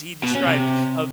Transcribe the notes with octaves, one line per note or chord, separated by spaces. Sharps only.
B2
C#4
C3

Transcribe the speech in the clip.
he described of